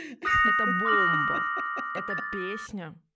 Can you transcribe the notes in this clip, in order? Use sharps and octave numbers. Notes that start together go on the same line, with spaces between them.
D#6 F#6 A#6 C#7 F7
C6 D6 F6 A#6 F#7
A6